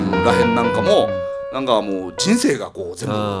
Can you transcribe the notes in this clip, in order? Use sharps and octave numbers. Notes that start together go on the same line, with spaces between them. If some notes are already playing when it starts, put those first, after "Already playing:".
Already playing: F#2 C#3 F#3 B3
A#4
B4
A#4
B4
C#5
C#5
B4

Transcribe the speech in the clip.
うらへんなんかも、なんかもう人生がこう全部う